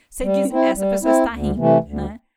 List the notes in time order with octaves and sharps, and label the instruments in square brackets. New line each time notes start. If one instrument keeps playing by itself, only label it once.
[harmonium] G3
C4 E4
G3
C4 E4
D2
C3 E3 A3
D2